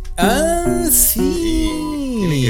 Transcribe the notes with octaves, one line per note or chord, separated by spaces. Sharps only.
G3
B2
F#3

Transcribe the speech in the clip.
Ah, Y tiene que sí.